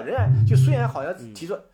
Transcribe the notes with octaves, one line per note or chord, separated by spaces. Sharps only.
G2
C3
A2
G#2
C3